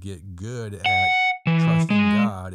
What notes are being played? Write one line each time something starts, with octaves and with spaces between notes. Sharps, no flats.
F#5
E3
G#3